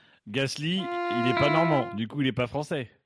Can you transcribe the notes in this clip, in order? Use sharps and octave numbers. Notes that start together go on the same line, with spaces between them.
F4
E4